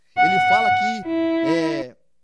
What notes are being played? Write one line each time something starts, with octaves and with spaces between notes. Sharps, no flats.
F#5
E4